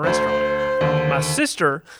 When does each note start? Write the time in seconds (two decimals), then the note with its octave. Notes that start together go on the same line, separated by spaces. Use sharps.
0.03 D2 D3 C5
0.81 D#2 D3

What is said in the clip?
restaurant. My sister